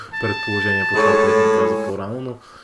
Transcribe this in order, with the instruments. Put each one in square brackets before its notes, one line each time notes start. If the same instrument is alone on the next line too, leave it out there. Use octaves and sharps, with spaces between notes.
[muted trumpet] A5
[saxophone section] A2 A4 [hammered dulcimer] G#3 C#5